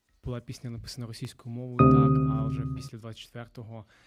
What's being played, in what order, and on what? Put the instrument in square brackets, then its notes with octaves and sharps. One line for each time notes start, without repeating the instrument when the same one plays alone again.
[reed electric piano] D2 C3 D#6